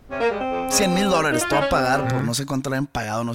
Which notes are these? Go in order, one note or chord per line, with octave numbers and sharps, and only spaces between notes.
C3 C#4
A#3
G3 G#3
C4
F2
C#3 G#3
G2
G3
A#2 D#4
F4
G#3 D#4
C#4
G2 C4
G3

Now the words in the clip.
100 mil dólares, te voy a pagar por no sé cuánto le han pagado, no